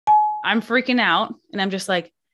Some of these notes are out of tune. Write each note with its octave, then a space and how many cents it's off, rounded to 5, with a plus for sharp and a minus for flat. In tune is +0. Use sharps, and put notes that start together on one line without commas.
G#5 +35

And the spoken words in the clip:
I'm freaking out and I'm just like,